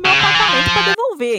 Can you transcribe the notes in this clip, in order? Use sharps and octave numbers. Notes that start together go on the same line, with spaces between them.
C#3
D3
E3
F3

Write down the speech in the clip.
meu apartamento para devolver.